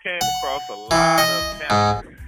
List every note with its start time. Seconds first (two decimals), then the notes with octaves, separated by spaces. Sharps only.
0.21 F#5
0.91 E3
1.18 D#5
1.70 G#2